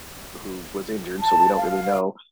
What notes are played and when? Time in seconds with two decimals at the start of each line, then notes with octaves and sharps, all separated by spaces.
1.19 A5
1.56 F5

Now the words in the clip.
who was injured, so we don't really know